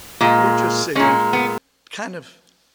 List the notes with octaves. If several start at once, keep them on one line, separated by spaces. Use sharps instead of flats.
A#2 G#3
A#2 G#3 C#4
B3